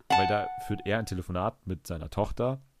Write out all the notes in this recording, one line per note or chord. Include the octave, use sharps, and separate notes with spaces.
F#5 A5